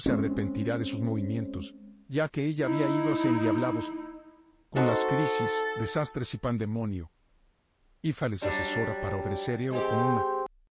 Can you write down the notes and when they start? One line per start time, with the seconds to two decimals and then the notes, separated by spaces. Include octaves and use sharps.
0.06 G#3 C4 C#4
2.62 D#4 E4
4.76 D#4 F#4 A4 C5
8.41 F#3 G3 D4
9.71 G#3 C4 G4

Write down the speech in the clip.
se arrepentirá de sus movimientos, ya que ella había ido a endiablados con las crisis, desastres y pandemonio. Ifa les asesora para ofrecer Evo con una